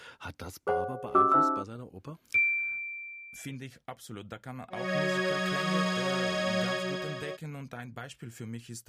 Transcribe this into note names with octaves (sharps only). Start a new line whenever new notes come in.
G#4 C5 C#5 F#5
C#4 F#4 G4 D#5 D6 E6
C#4 D#4 C5 E5 C6 E6
D7
F#3 C#5 D#5 G#6